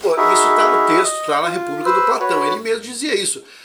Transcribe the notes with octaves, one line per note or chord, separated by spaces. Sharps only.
D#4 E4 F#4 G#4 A#4 E5
D#5
F4
B4 C5 E6
F#4 B4 C#5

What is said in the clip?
O, isso está no texto, está na República do Platão. Ele mesmo dizia isso.